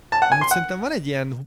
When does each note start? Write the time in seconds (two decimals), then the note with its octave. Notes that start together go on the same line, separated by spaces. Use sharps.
0.12 A5
0.22 F#5
0.32 G#5
0.41 C6
0.51 F#5